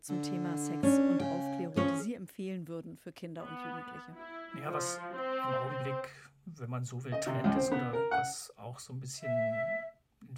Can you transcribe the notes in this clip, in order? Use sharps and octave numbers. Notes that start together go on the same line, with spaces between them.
D3
C#4 D4
C#3 G5
F3 C#4 G#4
B3
E4
F3
C4
C4
D#5
C3
C#2
C4
B3
A#4
F#5
E5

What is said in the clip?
zum Thema Sex und Aufklärung, die Sie empfehlen würden für Kinder und Jugendliche? Ja, was im Augenblick, wenn man so will, Trend ist oder was auch so ein bisschen in